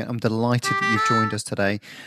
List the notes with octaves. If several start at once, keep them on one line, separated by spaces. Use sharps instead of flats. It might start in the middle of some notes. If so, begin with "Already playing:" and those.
G4
G4
A4